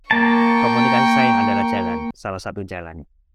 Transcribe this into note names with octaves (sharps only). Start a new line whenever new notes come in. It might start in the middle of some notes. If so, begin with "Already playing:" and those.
A#3 G5 A5 C#6